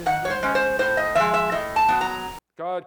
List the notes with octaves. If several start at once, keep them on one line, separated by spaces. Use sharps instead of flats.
D#3 F#5
C#5
C5
G#3 C#4
C5
A2 C5
D#5
F3 G#3 E5
E5
A2 D#5
A5
F#3 B3
A#5